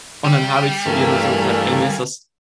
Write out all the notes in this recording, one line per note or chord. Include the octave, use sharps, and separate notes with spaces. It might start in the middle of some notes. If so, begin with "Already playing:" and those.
G3
G2 E3 A3 A#4 F5 G#5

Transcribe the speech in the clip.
Und dann habe ich zu ihr nur so gesagt, ey, mir ist das,